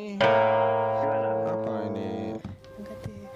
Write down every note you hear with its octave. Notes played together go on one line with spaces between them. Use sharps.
A2 A#3